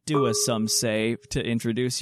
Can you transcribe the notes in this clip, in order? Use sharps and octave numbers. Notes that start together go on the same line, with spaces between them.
G#4 D6